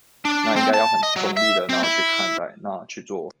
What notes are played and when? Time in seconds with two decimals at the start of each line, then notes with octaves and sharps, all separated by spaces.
0.25 D4
0.56 C4
0.74 A5
1.03 D#5
1.16 F#3
1.37 E5
1.69 C4
1.83 E4